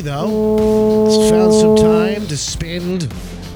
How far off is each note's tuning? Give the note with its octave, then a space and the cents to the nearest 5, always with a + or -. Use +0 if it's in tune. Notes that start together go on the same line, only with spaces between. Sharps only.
A3 -35